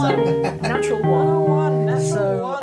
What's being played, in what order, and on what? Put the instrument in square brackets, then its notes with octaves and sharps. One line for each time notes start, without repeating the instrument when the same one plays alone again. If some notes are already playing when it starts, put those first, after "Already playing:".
Already playing: [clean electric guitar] C#3
G#4
D#2 A#4
D#2
G#4
D#3 G4
D#3
C2